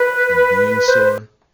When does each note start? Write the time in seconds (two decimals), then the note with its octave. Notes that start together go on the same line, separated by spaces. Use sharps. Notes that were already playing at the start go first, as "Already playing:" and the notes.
Already playing: B4
0.87 C5